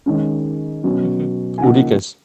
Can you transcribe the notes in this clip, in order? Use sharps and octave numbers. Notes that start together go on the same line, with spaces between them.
D#3 G#3 C#4
B2 F#3 C#4
G#5
C#3 F3 A#3 D#4 F#5